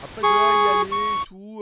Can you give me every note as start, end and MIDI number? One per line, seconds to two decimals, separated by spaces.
0.23 0.82 68
0.23 0.82 85
0.92 1.22 85